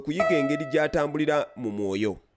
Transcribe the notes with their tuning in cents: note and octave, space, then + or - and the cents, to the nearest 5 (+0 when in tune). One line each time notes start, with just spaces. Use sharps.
E5 -20